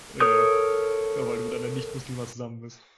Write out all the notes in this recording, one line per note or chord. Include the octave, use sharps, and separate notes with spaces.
A4 A#4 C#5 D#6 G6